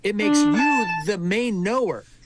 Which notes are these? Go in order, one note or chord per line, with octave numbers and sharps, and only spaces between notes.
D4
A5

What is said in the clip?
It makes you the main knower.